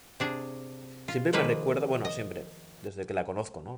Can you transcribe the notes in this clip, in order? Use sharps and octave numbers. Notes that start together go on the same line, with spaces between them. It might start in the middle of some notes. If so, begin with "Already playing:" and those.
C3 D4 G#4
F4
D#3 F3 G#3 A#3 B4
D#5